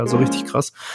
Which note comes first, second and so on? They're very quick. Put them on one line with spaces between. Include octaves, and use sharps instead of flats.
G#3 A#3 F3 C#4